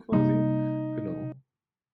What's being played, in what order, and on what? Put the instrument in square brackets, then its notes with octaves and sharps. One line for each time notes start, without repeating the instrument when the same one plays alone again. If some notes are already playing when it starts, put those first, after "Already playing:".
[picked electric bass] C3 G3 A#3 [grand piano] D#4